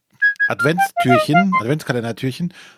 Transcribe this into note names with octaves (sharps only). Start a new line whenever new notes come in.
G#6
G#6
F6
G5
F5
F5
D#5
F5
C6